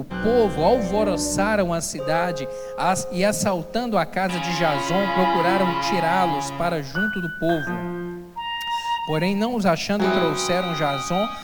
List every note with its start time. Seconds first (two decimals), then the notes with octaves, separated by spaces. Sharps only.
0.11 B1 C4 F#6
0.64 D5 C#7
0.94 D4
1.99 G#4 C5
4.29 C#3 C#4 F4 B5
6.95 F#6
7.49 G6
7.67 F3
8.36 A#5
10.00 E3 F#3 C4 C#4 G5 G#5 D#6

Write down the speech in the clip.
o povo, alvoroçaram a cidade e, assaltando a casa de Jason, procuraram tirá-los para junto do povo. Porém, não os achando, trouxeram Jason